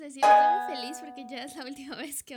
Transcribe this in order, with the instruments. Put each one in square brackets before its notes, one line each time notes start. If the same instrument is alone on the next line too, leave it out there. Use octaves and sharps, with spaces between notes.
[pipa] B3 G#4 D#5 G#5